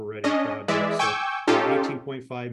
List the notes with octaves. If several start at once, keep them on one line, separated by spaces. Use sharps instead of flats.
C#4 D4 D#5
E3 G#3 D5 E5
G5 G#5 C#6 D6 E6 G6
C#4 D#4 F4 G4 A4